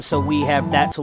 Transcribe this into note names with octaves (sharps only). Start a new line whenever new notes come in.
G1 B5
A5
F#2 E3
G5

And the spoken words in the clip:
so we have that to